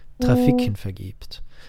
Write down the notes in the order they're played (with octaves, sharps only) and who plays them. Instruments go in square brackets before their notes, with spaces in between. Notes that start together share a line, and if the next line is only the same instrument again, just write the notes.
[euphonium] B3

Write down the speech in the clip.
Trafiken vergibt.